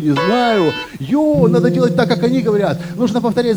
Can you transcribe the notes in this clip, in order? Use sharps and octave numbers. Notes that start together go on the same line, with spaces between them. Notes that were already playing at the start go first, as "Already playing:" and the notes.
A4 B4 C#5
D#3 F3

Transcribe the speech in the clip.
не знаю. Йо, надо делать так, как они говорят. Нужно повторять